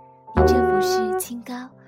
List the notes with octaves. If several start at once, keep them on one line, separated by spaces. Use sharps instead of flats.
D#2 F#4